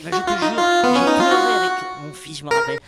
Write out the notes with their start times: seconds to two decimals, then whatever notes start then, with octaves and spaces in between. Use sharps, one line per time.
0.12 F#4
0.27 F4
0.42 D#4
0.58 F4
0.83 B3
0.96 C#4
1.07 D#4
1.20 F4
1.31 F#4
2.51 A#4